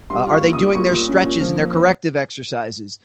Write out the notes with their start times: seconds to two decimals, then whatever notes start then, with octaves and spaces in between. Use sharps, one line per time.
0.10 G3 C6
0.27 F4
0.33 C#6
0.42 A#2
0.53 D#6
0.58 G3
0.75 A#2 C#6
0.91 A#2
1.08 C#4
1.23 A#2
1.40 F3
1.56 A#2
1.72 C4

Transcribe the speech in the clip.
Uh, are they doing their stretches and their corrective exercises?